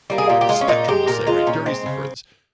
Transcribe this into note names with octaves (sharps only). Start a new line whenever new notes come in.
G3 A#3
G#4
A#2 G4
G4
G#3 F4
C#4
A#2 D#4
G#3 G4
A#2 A#4
G#3 F4
A#2 C#4
G#3 C4
C#3